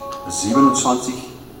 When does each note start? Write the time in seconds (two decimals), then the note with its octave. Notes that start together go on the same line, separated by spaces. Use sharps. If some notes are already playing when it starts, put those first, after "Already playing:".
Already playing: C#5 G#5 C#6
0.50 C#5 G#5 C#6